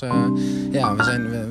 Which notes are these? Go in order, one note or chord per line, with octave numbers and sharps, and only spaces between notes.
C3 G3 D4 C6
D6
F6
G6